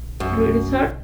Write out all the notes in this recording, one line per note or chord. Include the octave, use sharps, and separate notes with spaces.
F#2